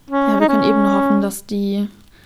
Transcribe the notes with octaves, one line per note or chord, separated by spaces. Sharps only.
C#4
D#4
C#4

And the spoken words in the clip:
Ja, wir können eben nur hoffen, dass die